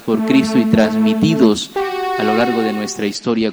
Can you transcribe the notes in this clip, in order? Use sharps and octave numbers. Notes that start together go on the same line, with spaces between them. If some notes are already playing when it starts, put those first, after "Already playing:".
A3
F#4 G4